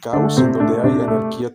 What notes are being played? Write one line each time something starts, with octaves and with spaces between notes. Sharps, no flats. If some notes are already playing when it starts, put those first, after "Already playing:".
D3 A3 D4
C3 C4
A3 D4
C3 D4
A3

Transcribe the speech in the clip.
caos, en donde hay anarquía